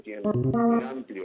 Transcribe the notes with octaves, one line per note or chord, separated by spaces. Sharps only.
G#3
B2
C3
A#3